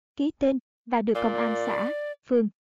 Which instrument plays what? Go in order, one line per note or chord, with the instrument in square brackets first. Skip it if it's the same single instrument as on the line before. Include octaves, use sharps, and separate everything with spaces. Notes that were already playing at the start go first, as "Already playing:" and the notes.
[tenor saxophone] A#2 [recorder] D5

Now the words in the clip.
ký tên và được công an xã, phường,